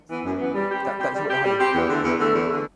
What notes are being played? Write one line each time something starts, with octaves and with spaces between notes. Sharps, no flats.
E3 B3
F#2
E3 B3
G3
C4 G4
G3
C4 G4
G3
C4 G4
G3
C4 G4
E2
D3 A3
E2
D3 A3
E2
D3 A3